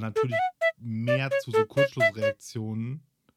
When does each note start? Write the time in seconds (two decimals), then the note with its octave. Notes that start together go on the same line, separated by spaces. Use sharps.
0.16 A4
0.32 E5
0.39 F#5
0.61 E5
1.08 D5
1.31 C#5
1.53 A4
1.77 C#5
2.00 E5
2.22 C#5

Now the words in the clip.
natürlich mehr zu so Kurzschlussreaktionen